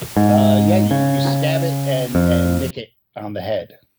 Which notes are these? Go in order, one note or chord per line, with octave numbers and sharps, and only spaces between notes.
G#2
C#3
F2